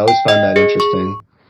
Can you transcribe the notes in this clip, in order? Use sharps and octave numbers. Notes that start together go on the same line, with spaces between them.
G5
D#5
G#4
C#6